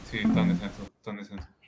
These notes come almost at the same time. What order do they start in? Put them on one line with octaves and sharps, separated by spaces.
A3 C4 F3